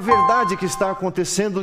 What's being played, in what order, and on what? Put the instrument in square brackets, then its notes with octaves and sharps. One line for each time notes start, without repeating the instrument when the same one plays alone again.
[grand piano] G5 C6